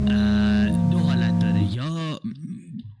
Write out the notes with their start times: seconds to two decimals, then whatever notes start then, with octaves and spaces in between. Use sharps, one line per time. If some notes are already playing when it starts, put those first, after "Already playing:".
Already playing: D#2 C#3 G#3
0.65 G#2 F3 A#3 D#4